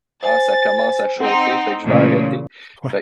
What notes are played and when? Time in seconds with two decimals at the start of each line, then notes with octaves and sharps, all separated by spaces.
0.23 C5 G#5 A6
1.20 C4 D#4 F#5
1.84 A#2 C#3 E3 A3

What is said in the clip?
Ah, ça commence à chauffer, fait que je vais arrêter.